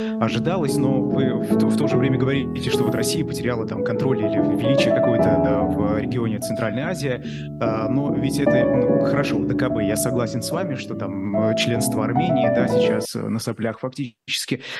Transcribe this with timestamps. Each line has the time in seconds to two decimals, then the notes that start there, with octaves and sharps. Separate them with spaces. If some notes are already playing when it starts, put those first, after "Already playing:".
Already playing: A3
0.27 E1 D2 D3
0.67 E1 D2 D3 G#3
1.09 A1 A2 E3
1.50 A1 A2 E3 A3
1.83 E4
1.90 E1 E2 B2 F#4
2.31 E1 E2 B2
2.67 A4
2.72 F#1 E2 B2 G#4
2.86 E4
3.00 G#4
3.13 F#1 E2 B2
3.54 B1 A2 E3 A4
3.76 B4
3.95 B1 A2 E3 A4
4.10 G#4
4.22 E4
4.36 C#2 C#3 E3 D4
4.64 C#5
4.77 C#2 C#3 E3 D5
4.90 E5
5.03 D5
5.19 F#1 E2 D3 E5
5.59 F#1 E2 D3 F#5
6.00 B1 B2
6.41 B1 B2 E5
6.82 D2 D3
7.24 D2 D3
7.64 E1 D2 C#3 E3 E5
8.06 E1 D2 C#3 E3
8.46 E1 D2 C#3 E3 D5
8.60 C#5
8.74 B4
8.87 E1 D2 C#3 E3 C#5
9.29 E1 D2 D3
9.70 E1 D2 D3 E5
9.89 E5
10.11 A1 G#2 E3 C#5
10.42 C#5
10.51 A1 G#2 E3 D5
10.92 A1 A2 E3
11.33 A1 A2 E3 E5
11.74 C#2 B2
12.15 C#2 B2 F#5
12.29 E5
12.43 D5
12.56 B1 A2 E3
12.70 B4
12.83 A4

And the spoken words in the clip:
ожидалось, но вы в, в то же время говорите, что вот Россия потеряла там контроль или величие какое-то э, в регионе Центральной Азии, а, но ведь это, ну, хорошо, ДКБ, я согласен с вами, что там э, членство Армении, да, сейчас на соплях фактически,